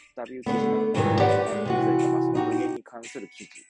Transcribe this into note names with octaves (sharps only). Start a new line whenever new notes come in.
D3 A3 B3
F2 G#2 C3 D#3 E3 G3
G4 B4 D5 F#5
G#3
C3 E3 F#4
D#4 F#4 G4